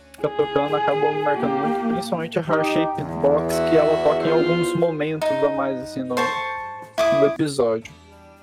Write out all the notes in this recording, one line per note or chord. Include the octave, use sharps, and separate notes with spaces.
G#4
A#3 G4
D#4 G4
E2
F#4 E5
F4 C5
D#4
C5 A5 C#6
E4 D6 D#6